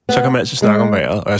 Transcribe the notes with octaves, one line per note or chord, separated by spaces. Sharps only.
B3
G#3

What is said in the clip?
så kan man altid snakke om vejret. Og jeg